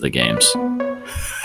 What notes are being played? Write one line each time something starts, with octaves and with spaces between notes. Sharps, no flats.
D5
B4
B3
C#5